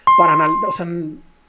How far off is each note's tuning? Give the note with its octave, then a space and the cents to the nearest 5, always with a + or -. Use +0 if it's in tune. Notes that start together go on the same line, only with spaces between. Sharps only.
C6 +15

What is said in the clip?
para, o sea,